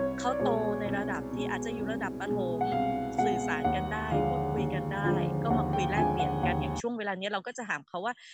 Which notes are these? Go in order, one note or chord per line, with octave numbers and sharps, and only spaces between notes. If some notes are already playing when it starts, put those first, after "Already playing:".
Already playing: C2 C#5
D5
B2 G#3 C#5
C2
B2 G#3
C2
B2 G#3
F#5
C2 F5
B2 G#3 F#5
D#2 F#5
D3 F3 G#3 F5
D#2
D3 F3 G#3
D#2 F#5
G5
D3 F3 G#3 G#5
F#5
D#2 F#5